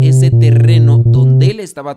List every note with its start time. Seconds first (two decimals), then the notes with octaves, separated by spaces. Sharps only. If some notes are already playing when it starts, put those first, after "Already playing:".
Already playing: C3
0.32 A#2
1.05 A#2
1.15 C3